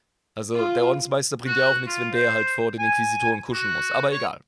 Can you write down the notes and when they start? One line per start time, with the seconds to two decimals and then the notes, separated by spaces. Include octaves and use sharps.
0.54 F4
1.47 F#4
1.87 F4
2.13 C5
2.79 G#5
3.53 F#4
4.11 C#5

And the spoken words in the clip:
Also der Ordensmeister bringt ja auch nichts, wenn der halt vor den Inquisitoren kuschen muss. Aber egal.